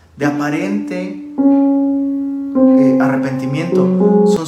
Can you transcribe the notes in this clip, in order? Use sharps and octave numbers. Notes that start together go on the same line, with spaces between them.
D4
C#4
C4
F#3
G#3